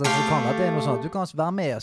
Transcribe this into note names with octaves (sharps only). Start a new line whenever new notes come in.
A3 G4 F5